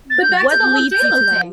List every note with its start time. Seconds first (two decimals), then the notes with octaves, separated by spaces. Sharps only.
0.10 A6
0.22 G6
0.35 A6
0.50 G6
0.91 G6